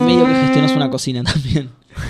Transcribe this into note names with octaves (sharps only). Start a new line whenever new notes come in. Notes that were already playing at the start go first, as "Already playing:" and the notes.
Already playing: B3
C4